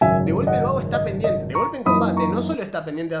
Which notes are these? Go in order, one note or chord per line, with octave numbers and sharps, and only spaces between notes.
G#1 F#2 C#3 F#3 E5 G#5
D#5 F#5
D#5
D#5
A#5 C#6
F#2 E3 A#3 D#4 B5 D#6
A#5 C#6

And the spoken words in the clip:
de golpe el vago está pendiente, de golpe en combate, no solo está pendiente de